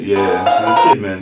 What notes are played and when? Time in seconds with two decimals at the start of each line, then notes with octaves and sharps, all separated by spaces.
0.16 G#3 B3
0.46 C#3 F5
0.67 B4
0.76 F3 A#4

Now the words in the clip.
Yeah, she's a kid, man.